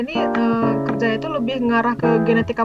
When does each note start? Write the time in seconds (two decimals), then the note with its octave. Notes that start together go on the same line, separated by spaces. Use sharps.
0.15 A#3 D4 F4 G4
0.62 C#3 E4 D5 A#5
2.03 E3 E4 G#4 G5